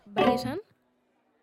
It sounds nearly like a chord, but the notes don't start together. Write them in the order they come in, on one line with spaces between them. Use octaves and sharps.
F#4 D4 C5 B3